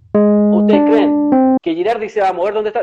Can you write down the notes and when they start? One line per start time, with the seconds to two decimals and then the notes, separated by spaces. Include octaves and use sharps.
0.15 G#3
0.73 D4
1.32 C4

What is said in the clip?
¿O ustedes creen que Girardi se va a mover donde está?